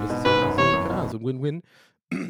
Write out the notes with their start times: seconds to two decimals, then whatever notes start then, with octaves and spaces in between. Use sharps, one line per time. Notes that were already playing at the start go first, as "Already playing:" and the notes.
Already playing: G#2
0.10 B2
0.25 G#2 B4
0.42 F#2
0.58 E2 C#5
0.73 F#2
0.90 B2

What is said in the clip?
Das ist irgendwie so, keine Ahnung, so ein Win-Win.